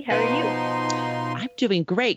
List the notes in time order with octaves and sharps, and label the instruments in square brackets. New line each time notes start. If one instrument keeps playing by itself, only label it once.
[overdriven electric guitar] B2 [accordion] F3 D#4 C6 [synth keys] B4 F5 D#7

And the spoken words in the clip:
How are you? I'm doing great.